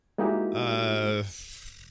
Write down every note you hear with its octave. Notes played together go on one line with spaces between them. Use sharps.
G#3 A#3 D#4 E4 F#4 G4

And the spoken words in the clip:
uh,